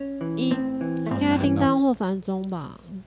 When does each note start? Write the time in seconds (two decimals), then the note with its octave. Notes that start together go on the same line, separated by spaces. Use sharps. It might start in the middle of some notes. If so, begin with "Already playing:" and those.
Already playing: C#4
0.21 E3
0.51 A2 C4
0.81 E3
1.06 A3
1.11 A2 C4
1.40 E3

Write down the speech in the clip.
一，应该叮当或樊中吧？